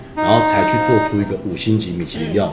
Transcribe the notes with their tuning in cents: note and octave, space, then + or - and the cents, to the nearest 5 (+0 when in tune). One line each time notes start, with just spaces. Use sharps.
D#4 -5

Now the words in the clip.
然后才去做出一个五星级米其林料理。